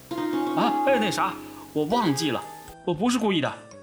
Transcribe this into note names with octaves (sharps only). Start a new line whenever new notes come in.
F4
D#4
C#4
C#4
G#4
G4
G#4
G#4